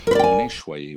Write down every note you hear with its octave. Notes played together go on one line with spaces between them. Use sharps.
A#4 B4 D5 G5 G#5